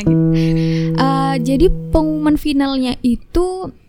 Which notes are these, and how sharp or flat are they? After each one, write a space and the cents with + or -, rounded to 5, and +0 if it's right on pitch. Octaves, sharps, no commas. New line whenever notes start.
E3 -25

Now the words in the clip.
Gitu Eh, jadi pengumuman finalnya itu